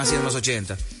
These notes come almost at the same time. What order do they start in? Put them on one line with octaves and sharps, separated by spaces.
B3 A#4 G4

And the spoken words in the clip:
haciendo en los 80.